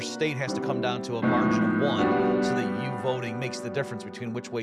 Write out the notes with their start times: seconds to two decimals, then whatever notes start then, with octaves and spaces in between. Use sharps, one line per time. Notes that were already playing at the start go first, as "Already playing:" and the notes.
Already playing: A#3 D4 F#4 B4
0.47 G3 C4 E4
1.22 A2 F3 G#3 B3 D#4
1.98 G3 B3 D4 F#4